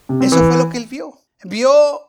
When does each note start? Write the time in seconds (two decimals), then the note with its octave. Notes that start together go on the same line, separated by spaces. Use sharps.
0.09 C3
0.21 C4
0.32 E3